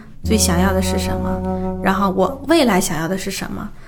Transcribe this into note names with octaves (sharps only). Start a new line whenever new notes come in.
E2 F#3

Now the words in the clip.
最想要的是什么。然后我未来想要的是什么？